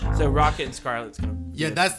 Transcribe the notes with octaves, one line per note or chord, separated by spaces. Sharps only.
G#1 C#2
D4
E2 C4